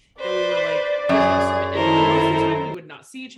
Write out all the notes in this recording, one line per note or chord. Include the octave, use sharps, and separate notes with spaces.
B4 C5 D5
F#2 G#4
D#3 E4 A4 A#4 C5